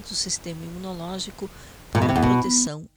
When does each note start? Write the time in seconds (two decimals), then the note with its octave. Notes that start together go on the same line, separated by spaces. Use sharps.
1.95 A#2
2.02 B2
2.09 C3
2.16 E2
2.23 B2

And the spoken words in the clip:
do sistema imunológico para proteção